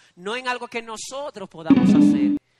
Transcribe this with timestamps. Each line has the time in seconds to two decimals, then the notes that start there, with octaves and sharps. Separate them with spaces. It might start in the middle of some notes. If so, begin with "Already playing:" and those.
1.70 C#4
1.76 B3
1.83 F#3
1.89 G#3
1.95 D4